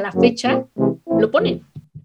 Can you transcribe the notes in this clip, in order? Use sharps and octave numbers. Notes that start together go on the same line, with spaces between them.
F#2 C#3 F#3 A#3
A#2 G3 C4
C3 E3 G#3
A2 E3 A3 C4 E4
E2 C3 F3